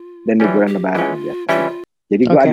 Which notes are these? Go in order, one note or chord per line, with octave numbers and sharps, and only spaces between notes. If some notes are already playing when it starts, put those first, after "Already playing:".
Already playing: F4
E3 G3 C#4 F4
G4
E3 G#3 C#4 F4
E3 G3 C#4 E4 F4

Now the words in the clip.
dan liburan lebaran biasanya jadi gue okay.